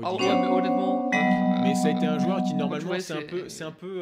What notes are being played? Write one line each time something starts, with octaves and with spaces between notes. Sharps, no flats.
B3 C#4 D4 C5 C#5 F#5
F#3 G3 B3 D#5 F#5